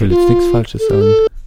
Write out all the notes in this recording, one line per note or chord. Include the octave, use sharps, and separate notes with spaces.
F4
A4
G4
A4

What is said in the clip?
will jetzt nichts Falsches sagen.